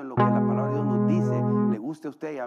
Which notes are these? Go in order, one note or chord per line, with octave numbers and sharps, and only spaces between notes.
B2 G#3